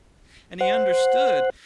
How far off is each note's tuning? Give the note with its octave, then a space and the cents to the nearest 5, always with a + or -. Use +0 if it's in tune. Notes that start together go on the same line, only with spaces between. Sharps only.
C5 +0 F#5 +0